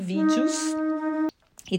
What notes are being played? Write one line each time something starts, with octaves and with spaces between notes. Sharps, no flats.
D#4
D#4
D#4
D#4